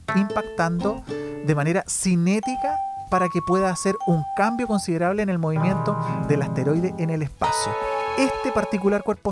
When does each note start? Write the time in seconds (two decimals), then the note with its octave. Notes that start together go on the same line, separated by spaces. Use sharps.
0.08 A3
0.30 A4
0.79 D2 C4 A#5
1.07 C#3 D4 A4
2.43 G5
3.12 C#6
4.00 G5
5.56 B2 D#3 E3 G3 G#3
6.06 G#2 C3 F3
7.44 A4 B4 C#5 D#5 G#5 A#5